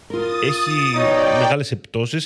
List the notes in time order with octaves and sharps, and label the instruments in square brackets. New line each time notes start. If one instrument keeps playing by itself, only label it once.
[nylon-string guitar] F4 A#4 [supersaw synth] D#6 A6
[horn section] B2 D#4 [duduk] C#5 [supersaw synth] D5 G5